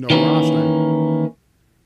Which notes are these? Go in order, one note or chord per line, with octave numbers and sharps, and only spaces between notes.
D#3 E3 A#3 C#4